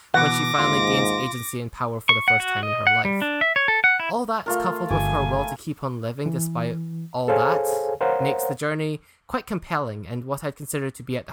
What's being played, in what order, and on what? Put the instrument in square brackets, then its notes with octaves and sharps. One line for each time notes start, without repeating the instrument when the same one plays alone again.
[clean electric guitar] B2 E3 [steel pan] F#5 [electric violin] D6 A#6
[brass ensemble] D#2 G#2 [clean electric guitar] F4
[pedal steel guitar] C#6
F#5
F#4
D#5
F#5
G3
D4
E5
C#5
A4
F#5
E4
[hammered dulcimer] A3 F4 A#4
[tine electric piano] G1 [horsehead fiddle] G#5 [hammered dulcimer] D6
[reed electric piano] E3
G#4 A4 C5 C#5 F5 G#5
A#4 C5 C#5 F5 F#5 A#5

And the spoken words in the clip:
when she finally gains agency and power for the first time in her life. All that's coupled with her will to keep on living despite all that makes the journey quite compelling and what I'd consider to be at the